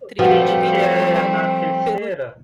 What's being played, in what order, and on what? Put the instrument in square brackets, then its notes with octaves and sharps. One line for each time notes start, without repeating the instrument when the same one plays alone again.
[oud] F3 [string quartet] G3 A3 [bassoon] C4 [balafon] F#4 B4 F#5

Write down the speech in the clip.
Trinity, Trinity que é é na terceira.